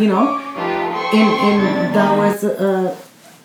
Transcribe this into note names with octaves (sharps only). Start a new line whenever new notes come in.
C#4 D6
F3 A3 D#4 F4 G4 B4
A4 C5 G5 C6 C#6
E2 C#3 G3 D4 E4 A6
D#3 G3 A#3 D#4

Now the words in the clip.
You know, and and that was uh,